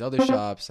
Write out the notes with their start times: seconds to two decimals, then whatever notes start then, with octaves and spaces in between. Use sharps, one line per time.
0.19 C4
0.29 C4